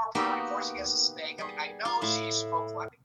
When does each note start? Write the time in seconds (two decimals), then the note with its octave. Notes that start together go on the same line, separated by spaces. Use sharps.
0.15 A#3 B3 D#4 F#4 G4
1.38 G3 G#4
1.85 F4
2.02 A2 E4